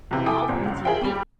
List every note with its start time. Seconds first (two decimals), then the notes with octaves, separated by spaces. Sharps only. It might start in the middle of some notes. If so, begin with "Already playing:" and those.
0.11 B1 C3 E3
0.26 E4 A4 G5 G#5 D6 D#6
0.49 G1 C2 A#2 C4
0.66 C#2 F#2
0.85 F4 G#4 A#4 C5 E5 G5
1.02 D#2 G3